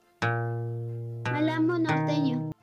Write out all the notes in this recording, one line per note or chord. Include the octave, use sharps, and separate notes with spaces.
A#2
B2
D#3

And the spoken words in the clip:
Malambo norteño.